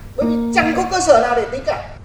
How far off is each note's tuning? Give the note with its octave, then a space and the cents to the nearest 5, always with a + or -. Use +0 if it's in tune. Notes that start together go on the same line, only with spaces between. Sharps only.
A#3 +0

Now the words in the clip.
Bởi vì chẳng có cơ sở nào để tính cả.